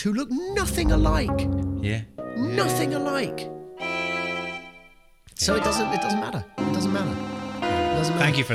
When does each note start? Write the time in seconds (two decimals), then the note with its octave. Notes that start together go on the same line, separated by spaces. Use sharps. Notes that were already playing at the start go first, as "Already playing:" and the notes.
0.49 C#2 F#2 C3
0.85 G#1
1.28 C#4
2.18 B1 D#5
2.58 D#2 F#4
3.80 F2 E4 G5
5.49 D#2 F3 A3 D4 D5 F6
5.62 D2 E4 D5 D#5 A5
5.76 G5
5.89 G#5
6.09 A3 G#4 D#5
6.58 D2 G#2 C4
7.62 D#4 F4 B4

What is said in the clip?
who look nothing alike, Yeah. nothing alike. so you it doesn't it doesn't matter. It doesn't matter. There we go. Doesn't Thank matter. you for